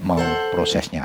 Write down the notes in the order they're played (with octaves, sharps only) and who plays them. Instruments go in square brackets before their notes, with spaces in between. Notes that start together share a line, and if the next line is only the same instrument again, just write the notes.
[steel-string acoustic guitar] A4 C5 F#5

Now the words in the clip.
mau prosesnya